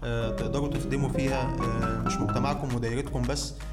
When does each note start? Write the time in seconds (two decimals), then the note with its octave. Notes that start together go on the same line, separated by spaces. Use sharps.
0.23 G3 C#5
0.39 E2
0.54 C#3
0.69 E3
0.84 G3
0.99 E2
1.14 F2 C5
1.29 F2 G#5
1.37 A#5
1.45 E3
1.60 G3 C#6
1.76 F2
1.83 E6
1.91 F2
2.06 G3 E6
2.21 G#2
2.29 E6
2.37 G3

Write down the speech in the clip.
تقدروا تخدموا فيها آه، مش مجتمعكم ودايرتكم بس